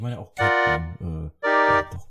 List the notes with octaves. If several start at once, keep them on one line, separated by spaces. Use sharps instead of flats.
F4 A#4 D5 F#5
D#4 G4 A#4 D5